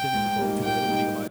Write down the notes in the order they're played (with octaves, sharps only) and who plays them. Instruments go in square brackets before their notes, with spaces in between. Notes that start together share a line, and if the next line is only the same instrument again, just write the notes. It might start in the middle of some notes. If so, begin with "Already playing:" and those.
Already playing: [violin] G5
[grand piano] G#2
G3 A#3 D#4
[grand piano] G#2 [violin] G5
[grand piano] G3 A#3 D#4